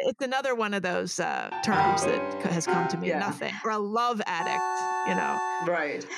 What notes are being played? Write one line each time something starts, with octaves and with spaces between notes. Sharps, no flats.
G5 A5
F#2 D#3 G3
D#3 F3
G2 C#4 C5
C3 F4 F#4 F5
F#4 A5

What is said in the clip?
it's another one of those uh, terms that has come to mean yeah. nothing. Or a love addict you know? Right.